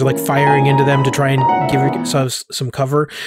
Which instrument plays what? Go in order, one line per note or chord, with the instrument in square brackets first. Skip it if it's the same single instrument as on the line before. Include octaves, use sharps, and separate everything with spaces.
[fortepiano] E3 A#3 C#4
A#5
G#5
A#5
B5
A#5
F#5
E5
F#5
E3 B3